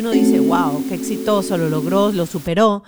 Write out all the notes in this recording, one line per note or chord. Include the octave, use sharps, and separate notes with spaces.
A3 C4 C#4 F#4 A4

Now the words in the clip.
uno dice, wow, qué exitoso, lo logró, lo superó,